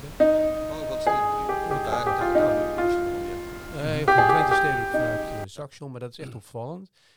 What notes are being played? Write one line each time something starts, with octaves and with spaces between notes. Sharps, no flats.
D#4
G#4
G4
G4
G#4
G4
F4
D#4
F4
G4
G#4
G4
G#4
G4
D#4